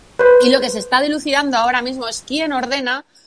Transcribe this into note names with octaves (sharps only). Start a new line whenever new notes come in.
B4 C5